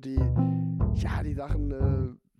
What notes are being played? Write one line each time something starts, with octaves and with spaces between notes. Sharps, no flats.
D2 B2
A#2 E3 C4
G1 C#2 F#2 A2
G1
D2 G2 C#3